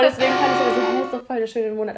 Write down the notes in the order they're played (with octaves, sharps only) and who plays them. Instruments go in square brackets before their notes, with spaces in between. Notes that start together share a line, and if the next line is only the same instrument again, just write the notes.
[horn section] D4 F4 [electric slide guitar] F#4 F#5 G5